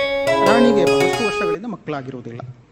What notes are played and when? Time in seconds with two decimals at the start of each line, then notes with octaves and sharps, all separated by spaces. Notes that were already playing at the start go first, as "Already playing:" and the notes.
Already playing: C#4
0.27 C#3 E4
0.46 C5
0.87 G#4
1.00 F#4
1.13 G#4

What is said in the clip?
ರಾಣಿಗೆ ಬಹಳಷ್ಟು ವರ್ಷಗಳಿಂದ ಮಕ್ಕಳಾಗಿರುವುದಿಲ್ಲ.